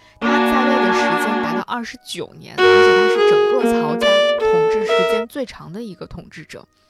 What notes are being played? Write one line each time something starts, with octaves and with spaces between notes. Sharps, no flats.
A#3 D4 F#4 G#5
F#4 A#4
G#4
A#3
D5
A4
A#4 E5